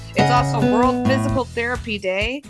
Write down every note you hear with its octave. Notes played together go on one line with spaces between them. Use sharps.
C#3 D#5 F#5
B3
A2